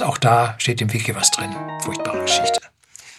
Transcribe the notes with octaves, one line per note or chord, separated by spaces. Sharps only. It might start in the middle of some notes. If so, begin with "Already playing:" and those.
G#5
E4
D#3
A#5
E4
D#5
F#2
F5
A#4